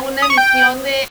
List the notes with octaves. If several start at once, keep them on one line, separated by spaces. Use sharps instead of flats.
D#6
C#6
G5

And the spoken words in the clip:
una visión de,